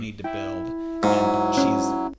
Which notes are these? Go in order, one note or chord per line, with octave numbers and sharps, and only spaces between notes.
E4 G5
G#2 F#3 F5
C#4